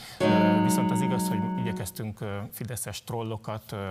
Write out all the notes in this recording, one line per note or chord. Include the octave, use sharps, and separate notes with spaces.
F#3 G#3 D#4